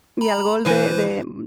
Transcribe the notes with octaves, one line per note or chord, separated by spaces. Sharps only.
A#5 B5
B2 E3 B4 C5 G#5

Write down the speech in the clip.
y al golf de, de,